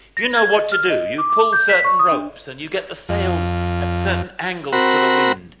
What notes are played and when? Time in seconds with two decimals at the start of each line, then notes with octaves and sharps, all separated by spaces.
0.17 A#6
0.37 G#6
0.54 D#5
0.72 F6
0.90 D#5
1.18 D6
1.30 D6
1.53 G6
1.69 B6
1.85 C#6
1.99 D#6
2.12 D4
3.09 F2
4.73 C4 F#4 A#4 B5